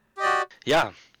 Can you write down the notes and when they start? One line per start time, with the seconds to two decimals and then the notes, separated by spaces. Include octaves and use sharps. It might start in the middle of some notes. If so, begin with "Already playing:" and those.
0.17 G4
0.20 D#5
0.23 D5
0.26 F#4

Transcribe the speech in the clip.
Ja,